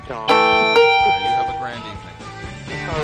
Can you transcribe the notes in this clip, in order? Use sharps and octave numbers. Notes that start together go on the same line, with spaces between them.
E3 A3 G5
A#4